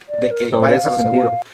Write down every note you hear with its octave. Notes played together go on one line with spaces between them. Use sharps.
D5
A#4
C5
F5